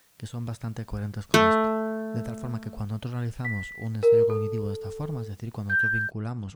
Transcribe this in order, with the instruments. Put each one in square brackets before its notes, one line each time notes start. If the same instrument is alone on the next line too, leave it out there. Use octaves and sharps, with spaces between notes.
[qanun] A3
[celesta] B6
A#4
A4
G6